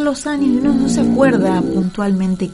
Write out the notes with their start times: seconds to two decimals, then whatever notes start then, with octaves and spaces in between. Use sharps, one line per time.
0.38 G2
0.62 A#1
0.81 A#1
0.98 A#1
1.18 A1
1.38 C2
1.60 C2